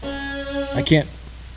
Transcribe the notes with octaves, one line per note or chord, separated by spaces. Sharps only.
C#4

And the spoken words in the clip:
I can't